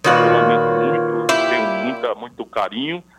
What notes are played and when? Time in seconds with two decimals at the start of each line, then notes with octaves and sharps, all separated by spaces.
0.04 A#2 D#3 F4 F#4 B4 C#5
1.29 E4 G4